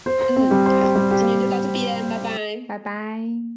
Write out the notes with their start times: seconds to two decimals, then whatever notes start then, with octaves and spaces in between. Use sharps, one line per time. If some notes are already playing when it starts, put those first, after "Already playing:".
0.06 C5
0.21 C5
0.36 C4
0.51 G3
0.66 C5
0.81 G4
0.95 G3
1.11 G4